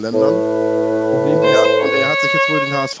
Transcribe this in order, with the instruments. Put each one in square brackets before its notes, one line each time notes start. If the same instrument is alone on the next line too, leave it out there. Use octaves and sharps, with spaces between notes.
[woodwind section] A2 B4
[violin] C5
C#5